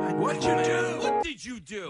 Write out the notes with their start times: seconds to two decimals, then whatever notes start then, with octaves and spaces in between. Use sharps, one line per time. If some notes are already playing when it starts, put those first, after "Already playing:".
Already playing: D#3 G#3 D#4 F#4 A#4
0.41 B2 A#3 D#4 F#4 A#4
1.02 A#3 C#4 G#4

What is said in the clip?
I What'd oh, you man. do? What did you do?